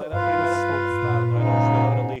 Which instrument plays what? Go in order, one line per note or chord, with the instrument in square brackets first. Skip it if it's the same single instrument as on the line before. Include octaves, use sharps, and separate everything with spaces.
[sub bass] G2 [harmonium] F4 B4 F5
[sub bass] A#2
[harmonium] G#2 C#3 D#4